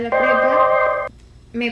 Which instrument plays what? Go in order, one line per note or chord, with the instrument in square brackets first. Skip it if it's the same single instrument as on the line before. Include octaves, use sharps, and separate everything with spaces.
[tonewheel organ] C5 D5 D#5 G5 C6